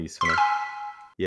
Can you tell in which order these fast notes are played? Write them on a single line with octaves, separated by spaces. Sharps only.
C6 B6 E6 F6 G#5